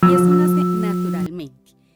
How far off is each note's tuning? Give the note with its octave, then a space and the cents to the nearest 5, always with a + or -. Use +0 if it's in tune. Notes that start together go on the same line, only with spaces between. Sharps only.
F3 +40 E6 +0